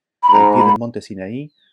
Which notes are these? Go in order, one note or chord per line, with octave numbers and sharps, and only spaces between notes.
B5
G#2 A#5
B5